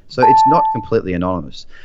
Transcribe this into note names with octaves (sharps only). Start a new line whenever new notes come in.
A5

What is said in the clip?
So it's not completely anonymous.